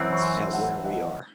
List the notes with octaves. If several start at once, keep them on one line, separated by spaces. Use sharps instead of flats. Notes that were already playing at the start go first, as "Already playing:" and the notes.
Already playing: F#2 E3 C4
C#6
G#5 C6
F#5 A5
D#5 F#5